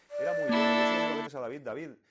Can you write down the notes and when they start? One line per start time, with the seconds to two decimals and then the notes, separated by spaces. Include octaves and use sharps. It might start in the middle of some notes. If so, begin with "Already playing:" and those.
0.11 D5
0.49 A#3 D4 E4 A4